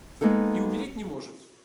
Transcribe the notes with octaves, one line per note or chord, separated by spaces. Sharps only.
G#3 A#3 B3 D#4 A4